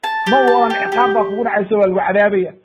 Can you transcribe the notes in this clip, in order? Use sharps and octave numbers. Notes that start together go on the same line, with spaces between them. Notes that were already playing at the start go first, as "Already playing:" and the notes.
A5
G4
A5
G4
G4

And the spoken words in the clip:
Ma uu odhan ciqaab baa kugu dhacayso waa lagu cadaabaya.